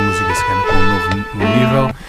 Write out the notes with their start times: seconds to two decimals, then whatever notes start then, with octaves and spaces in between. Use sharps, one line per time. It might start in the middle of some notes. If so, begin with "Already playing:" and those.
Already playing: A4
0.29 B4
0.65 A4
1.40 A3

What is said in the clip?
música cigana para um novo nível.